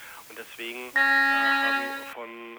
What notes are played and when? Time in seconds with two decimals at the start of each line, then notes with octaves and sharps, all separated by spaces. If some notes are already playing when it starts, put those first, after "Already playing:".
0.96 C#4 A#6